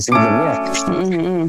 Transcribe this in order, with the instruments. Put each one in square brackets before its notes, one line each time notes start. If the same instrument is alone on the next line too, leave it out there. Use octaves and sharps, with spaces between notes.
[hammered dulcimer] A3 C#4 D6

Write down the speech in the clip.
Sebenarnya Mm-mm.